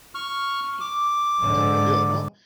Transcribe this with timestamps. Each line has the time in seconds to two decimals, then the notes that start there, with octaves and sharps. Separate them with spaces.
0.15 C#6 F6
0.80 D6
1.38 G#2 D3